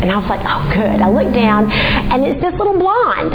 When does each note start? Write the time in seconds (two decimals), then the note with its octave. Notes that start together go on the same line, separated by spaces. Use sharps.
0.11 A#2
0.74 C#2